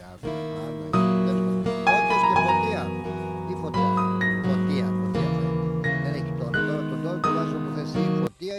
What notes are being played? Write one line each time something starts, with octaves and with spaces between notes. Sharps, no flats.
D#3 A#3 E4
A#2 F#3 A#3 E4 D#6
A#2 F#3 A#3 E4
G#5
B5
A#5
F#2 E3 B3 F#4 A#4 G#5
A#5
F#2 E3 B3 F#4 A#4
G#2 F#3 A#3 B5
D#6
A#6
G#2 F#3 A#3
D#2 C#3 E3 A#3
D#2 C#3 E3 A#3 A#6
D#3 G#3 B3 F#6
D#3 G#3 B3 D#6
D#3 F#3 A#3